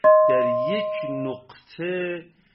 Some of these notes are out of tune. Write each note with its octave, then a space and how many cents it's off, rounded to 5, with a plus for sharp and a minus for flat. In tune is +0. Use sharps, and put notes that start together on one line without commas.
D#5 +0 C6 +0